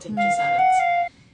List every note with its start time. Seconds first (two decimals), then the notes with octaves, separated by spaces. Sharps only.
0.17 F5
0.37 F5
0.58 F#5
0.79 F5